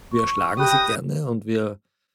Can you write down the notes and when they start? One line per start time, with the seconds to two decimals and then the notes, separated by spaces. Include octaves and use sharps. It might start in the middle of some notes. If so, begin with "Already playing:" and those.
0.13 C#6
0.59 G4 G5 B5 D#6 F#6 A#6